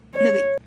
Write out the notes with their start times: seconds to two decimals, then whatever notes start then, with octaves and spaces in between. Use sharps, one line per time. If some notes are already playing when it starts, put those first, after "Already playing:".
0.14 C#5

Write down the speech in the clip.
那个